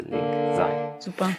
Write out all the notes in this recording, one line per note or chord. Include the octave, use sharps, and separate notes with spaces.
D3 A#3